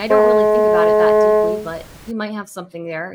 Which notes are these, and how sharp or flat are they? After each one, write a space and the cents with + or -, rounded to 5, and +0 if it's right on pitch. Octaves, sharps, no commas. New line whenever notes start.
G#3 +40